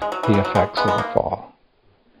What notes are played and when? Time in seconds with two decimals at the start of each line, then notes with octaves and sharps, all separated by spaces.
0.02 G#3
0.12 F#3
0.23 E3
0.34 E3
0.45 F#3
0.55 G#3
0.77 G#3 B3
0.88 G#3 B3
0.98 A#3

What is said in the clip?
the effects of the fall.